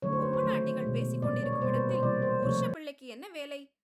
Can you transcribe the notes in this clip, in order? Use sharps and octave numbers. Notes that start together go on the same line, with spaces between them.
D3 F#3 A3 C#5
C5
B4
C5
D#3 F#3 A3
B2 G#3
A#2 G3 A#3 D5
C#5
D5
B2 G3 A#3 C5
B4
C5
C3 E3 G3 A#3 D5
C5
C3 F3 A3 C#5